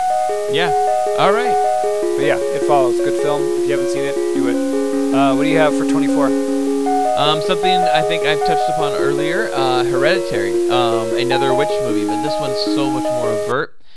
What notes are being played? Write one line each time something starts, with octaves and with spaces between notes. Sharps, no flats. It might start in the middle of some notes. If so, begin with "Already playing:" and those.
Already playing: F#5
D#5
G#4
G#4
F#5
D#5
G#4
G#4
F#5
D#5
G#4
F4
C#5
G#4
F4
F4
C#5
G#4
F4
F4
C#5
G#4
F4
C#4
C5
G#4
C#4
C#4
C5
G#4
C#4
C#4
C5
G#4
C#4
G#4
F#5
D#5
G#4
G#4
F#5
D#5
G#4
G#4
F#5
D#5
G#4
F4
C#5
A#4
F4
F4
C#5
A#4
F4
F4
C#5
A#4
F4
G#5
D#5
G#4
D#4
G#5
D#5
G#4
D#4
G#5
D#5
G#4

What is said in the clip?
Yeah. All right. But yeah, it follows. Good film. If you haven't seen it, do it. Uh, what do you have for 24? Um, something I think I've touched upon earlier, uh, Hereditary, um, another witch movie, but this one's so much more overt.